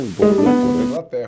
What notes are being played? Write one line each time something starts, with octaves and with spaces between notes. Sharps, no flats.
G#3
G3
D4
B3